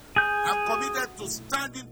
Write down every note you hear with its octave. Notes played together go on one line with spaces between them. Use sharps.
G#4 G6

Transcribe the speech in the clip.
I'm committed to standing